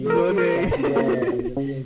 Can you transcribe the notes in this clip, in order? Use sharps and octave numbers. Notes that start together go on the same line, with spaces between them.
A#4
A#4
A#3
B2
C#3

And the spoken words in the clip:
somebody. building. Yeah, the same